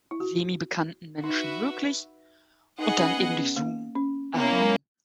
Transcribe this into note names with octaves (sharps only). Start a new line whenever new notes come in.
E4
F#4
D#4 F#4 B4 E5
D#4 G#4 B4 D#5 F#5
C#4
B3
C#4
A#3
C#4
A#3 B3 C#4 E4
F#3
G#3